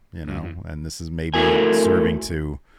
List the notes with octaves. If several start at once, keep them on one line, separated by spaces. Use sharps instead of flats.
A3 E4 F#4 A#4 G#5